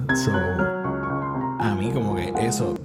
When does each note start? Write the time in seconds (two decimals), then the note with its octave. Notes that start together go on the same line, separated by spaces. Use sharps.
0.09 C3 G#6
0.34 F#3 F#6
0.59 F#3 F6
0.84 C#2 C#6
1.03 C#6
1.10 C#2
1.16 C#6
1.22 C6
1.34 C3
1.41 A#5
1.60 F3 G#5
1.85 C2
2.10 F3
2.35 G#3 F#5
2.60 F3